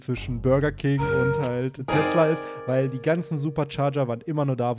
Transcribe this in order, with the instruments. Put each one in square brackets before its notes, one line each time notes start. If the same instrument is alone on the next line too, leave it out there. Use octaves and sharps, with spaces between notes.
[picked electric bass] F#1
[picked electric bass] A#1 F#2 [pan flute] A#4 [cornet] A#5
[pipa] C4 D#4 G#4 [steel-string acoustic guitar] A#4 D5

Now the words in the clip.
zwischen Burger King und halt Tesla ist, weil die ganzen Supercharger waren immer nur da,